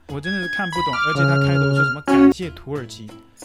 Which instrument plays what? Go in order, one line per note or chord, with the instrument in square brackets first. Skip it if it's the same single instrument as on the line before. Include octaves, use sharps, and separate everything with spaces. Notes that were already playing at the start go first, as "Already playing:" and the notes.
[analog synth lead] G#6
[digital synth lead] B5
[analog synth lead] D6 [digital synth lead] F6
[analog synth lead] C#3
[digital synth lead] C#4 [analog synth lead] F#4